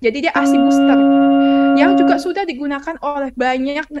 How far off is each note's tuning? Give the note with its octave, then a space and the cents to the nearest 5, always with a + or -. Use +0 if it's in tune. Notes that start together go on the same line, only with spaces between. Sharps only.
C#4 +0 F5 +5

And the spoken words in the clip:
Jadi dia ASI booster yang juga sudah digunakan oleh banyak